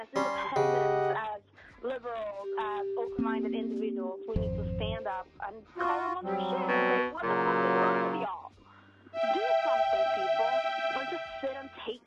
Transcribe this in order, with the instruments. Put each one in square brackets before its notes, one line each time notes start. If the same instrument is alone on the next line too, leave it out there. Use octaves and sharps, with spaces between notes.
[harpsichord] G3 C#4 [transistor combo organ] C6
[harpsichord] C#3 [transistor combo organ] G4 D#5 F#5
[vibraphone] G4
[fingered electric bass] A#3 C4
[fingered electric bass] G#1 F2 [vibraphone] C5
[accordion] F4 F#4
F#3 G3 C4
[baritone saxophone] B2
[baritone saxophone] A#2 [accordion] C#3 F#3
[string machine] E5 G5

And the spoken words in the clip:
as independents, as liberals, as open-minded individuals, we need to stand up and call them on their shit and say, what the fuck is wrong with y'all? Do something, people. Don't just sit and take